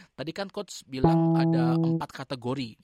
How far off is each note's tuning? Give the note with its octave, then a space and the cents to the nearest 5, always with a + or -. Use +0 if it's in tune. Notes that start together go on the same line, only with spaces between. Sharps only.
E3 -5